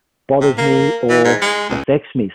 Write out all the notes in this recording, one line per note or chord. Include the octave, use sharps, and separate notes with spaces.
C3
A#3
E3
G#2
G#3
C#2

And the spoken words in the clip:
bothers me or affects me.